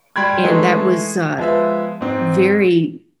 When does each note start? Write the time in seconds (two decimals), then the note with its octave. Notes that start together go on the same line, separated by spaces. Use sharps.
0.16 G3 G5 B5 C6 G#6
0.43 E3 G#3 A3 D#4 E4
1.38 F3 G#3 B3 E5
2.01 G#2 C4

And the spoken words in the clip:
and that was uh, very